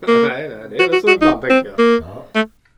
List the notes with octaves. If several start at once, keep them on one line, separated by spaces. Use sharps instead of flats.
A#3
F#4
F#4
F#4
D#4
C4
A#3
A3